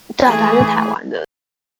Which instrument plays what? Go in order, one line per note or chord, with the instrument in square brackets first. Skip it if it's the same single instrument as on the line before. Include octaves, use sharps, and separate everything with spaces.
[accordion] E3 [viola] A3 G#4 [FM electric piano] G#5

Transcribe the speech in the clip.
对啊，对啊，是台湾的。